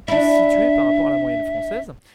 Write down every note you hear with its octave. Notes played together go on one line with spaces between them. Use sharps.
D4 E4 E5